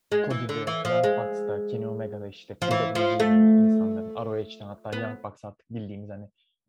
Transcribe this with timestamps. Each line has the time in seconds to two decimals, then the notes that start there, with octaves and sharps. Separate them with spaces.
0.12 G#3
0.30 E3
0.49 D3
0.67 E3
0.85 F3
1.04 G#3
2.62 F3
2.71 E3
2.95 F3
3.20 A3
4.93 B3